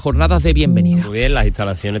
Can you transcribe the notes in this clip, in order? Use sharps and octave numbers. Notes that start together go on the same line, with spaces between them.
D2
B1
F3
D1
D#1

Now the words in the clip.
jornadas de bienvenida. Muy bien, las instalaciones